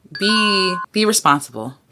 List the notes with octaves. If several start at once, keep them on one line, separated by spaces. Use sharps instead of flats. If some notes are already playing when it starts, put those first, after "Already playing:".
G#6
F#6
C6
C#6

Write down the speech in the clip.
be be responsible,